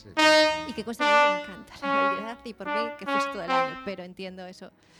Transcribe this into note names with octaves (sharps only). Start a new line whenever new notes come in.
D#4
D4
C#4
D4
C#4
C4